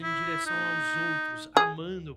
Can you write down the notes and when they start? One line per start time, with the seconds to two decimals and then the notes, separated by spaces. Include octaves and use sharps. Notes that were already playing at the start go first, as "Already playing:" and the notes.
0.03 E4
0.46 D#4
1.57 G#4